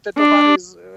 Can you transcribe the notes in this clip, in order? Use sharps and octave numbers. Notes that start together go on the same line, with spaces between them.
D4